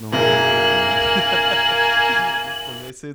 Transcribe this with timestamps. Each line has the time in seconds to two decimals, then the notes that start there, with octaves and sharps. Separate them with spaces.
0.13 F#1 B1 A#3 G#5 F#7